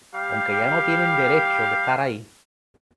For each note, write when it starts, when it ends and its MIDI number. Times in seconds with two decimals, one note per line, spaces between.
0.14 2.14 55
0.14 2.14 67
0.14 2.14 77